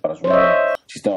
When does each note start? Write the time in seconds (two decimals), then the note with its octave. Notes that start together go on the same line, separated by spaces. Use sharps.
0.24 C5
0.27 C#5
0.30 E5
0.33 D#5